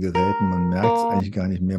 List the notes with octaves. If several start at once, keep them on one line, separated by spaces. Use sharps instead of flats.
A#4
A#3